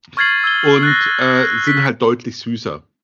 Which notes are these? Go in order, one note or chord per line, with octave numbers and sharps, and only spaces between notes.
C#6 F6 G#6 A6 C7 F#7
E6 G#6 G7
F#6 A6 A#6
B6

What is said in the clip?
und äh, sind halt deutlich süßer.